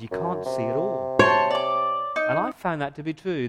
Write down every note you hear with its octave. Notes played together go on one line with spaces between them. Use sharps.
F#2
C3
C5 C#5 A5
D5 D6
D#4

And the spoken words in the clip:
You can't see at all. And I found that to be true.